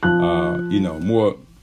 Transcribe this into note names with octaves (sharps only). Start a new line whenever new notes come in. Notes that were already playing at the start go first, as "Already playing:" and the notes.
F3 F#6